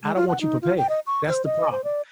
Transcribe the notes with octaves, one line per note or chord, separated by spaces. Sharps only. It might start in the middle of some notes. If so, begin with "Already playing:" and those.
G#3
F4
F#5
D#4
F4
G5
D#5
C#6
C5
D#5
C5
D5